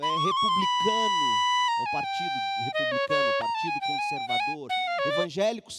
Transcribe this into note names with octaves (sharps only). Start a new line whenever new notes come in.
B5
C6
C#6
D6
C6
C#6
C6
B5
A#5
G#5
G5
D#5
C#5
C#5
A#5
A5
G#5
G5
G#5
G5
F#5
G#5
F#5
F5
C#5
D5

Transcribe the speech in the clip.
é republicano, é o partido republicano, o partido conservador. Evangélicos